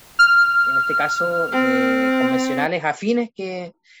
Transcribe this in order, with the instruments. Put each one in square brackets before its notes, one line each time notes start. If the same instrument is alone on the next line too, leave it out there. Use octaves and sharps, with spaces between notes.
[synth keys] F6
[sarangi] C4